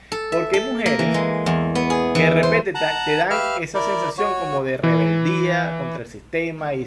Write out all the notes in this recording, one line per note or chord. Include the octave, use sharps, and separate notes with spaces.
A4
E5
A4
A#3
E3
G#3
E2
B3
G#4
E3
C5
F#5 A5 A#5
G4 B4 E5 F5 F6
E4 A#4 D5
F#4 C#5
E3